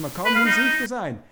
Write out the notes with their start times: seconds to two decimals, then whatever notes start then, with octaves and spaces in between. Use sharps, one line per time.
0.25 B4
0.35 F5
0.45 D#4